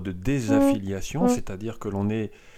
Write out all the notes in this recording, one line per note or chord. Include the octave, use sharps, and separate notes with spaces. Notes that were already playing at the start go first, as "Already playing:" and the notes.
C#4
B3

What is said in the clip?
de désaffiliation, c'est-à-dire que l'on est